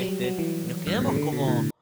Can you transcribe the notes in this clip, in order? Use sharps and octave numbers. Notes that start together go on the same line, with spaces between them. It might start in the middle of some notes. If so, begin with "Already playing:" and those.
Already playing: F#3
G3
F#3
E3
G2
A2
B2
C#3
D3
B2
A2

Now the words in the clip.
este, y nos quedamos como...